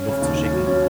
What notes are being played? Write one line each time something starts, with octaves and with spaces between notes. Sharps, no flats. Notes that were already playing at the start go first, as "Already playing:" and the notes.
Already playing: C#4
C#3
D#2
C#4
F#3
C#4